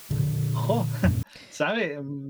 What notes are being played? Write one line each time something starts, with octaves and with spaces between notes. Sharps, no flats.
A#2 D3
F#2 A#2